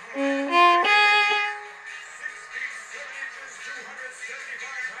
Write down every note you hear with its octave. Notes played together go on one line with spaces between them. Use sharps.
C#4
F4
G#4